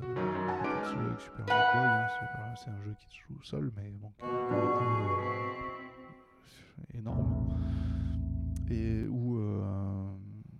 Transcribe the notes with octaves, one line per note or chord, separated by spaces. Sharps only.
F#4
F#2 D#3 F#3 C#4 D#4
F#2
F#5 G#5 A5
G#3 C#4 D#4 B4 D6 D7
E6 F6
B4 F#5
B2 A#3 F#4 C#6
F3 D4 G#4
C4 E4
A#1 E2 A2 C3